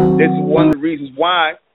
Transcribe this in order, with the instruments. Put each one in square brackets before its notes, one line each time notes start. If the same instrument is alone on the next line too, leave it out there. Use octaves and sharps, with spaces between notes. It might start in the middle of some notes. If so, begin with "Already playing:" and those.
Already playing: [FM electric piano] D#3 F#3 C4 F#4
D#3 D#4